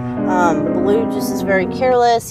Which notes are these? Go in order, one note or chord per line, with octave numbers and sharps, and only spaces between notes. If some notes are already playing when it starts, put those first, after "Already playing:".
Already playing: B2
G#3 D4
F3 D#4
G#3 C4
G3
B3
F#3
A#3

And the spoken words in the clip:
Um, Blue just is very careless.